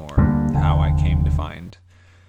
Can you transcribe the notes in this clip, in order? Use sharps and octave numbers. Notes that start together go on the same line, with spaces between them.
D2 D3 G3 A#3
F1 D#2 D3